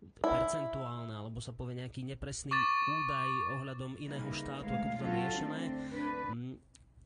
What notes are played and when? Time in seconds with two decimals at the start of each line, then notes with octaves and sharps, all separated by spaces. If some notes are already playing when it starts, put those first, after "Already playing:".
0.24 E4
2.51 C#6 D6 A6
4.06 C#3 E3 G3 A#3 D#4
4.62 D2 G#3 F5
4.98 F#3 C#4 F4 F#4 A4
5.35 D3 A3 C4 D4
5.93 D4 B4